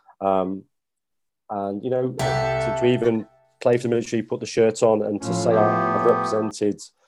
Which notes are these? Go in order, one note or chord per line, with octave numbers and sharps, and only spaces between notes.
C2 G4 A4 E5 F#5 A5
A2 F3 C#4
A3 B3 G4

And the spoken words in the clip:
Um, and you know, to, to even play for the military, put the shirt on, and to say I've represented,